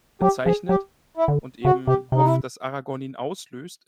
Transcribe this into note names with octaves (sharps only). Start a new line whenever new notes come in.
F#3 G4
F3 G#4
F#3 G4
E4
D3
C#3 F#4
C3 G4
C3 D#4
E4